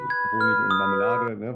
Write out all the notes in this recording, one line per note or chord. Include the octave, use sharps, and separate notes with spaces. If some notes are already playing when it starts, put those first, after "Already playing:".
Already playing: B4
G#6
F6
D#6